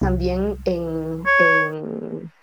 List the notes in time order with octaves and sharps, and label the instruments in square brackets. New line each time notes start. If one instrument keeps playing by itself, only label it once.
[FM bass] C2
[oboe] C#5